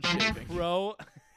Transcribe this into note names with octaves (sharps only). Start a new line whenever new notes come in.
F3
A3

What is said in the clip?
shaving. pro.